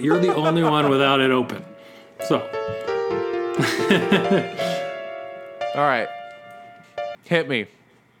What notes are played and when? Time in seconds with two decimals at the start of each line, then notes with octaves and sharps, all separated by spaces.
0.14 A#4 D5
0.84 C#5 E5
2.20 C#5 E5
2.53 A4 C#5
2.88 G4 A#4
3.10 F4 A4
3.33 F4
3.56 E4 G4
3.79 F4 A4
4.02 G4 A#4
4.24 D5 F5
4.59 C#5 E5
5.61 D5 F5
6.98 D5 F5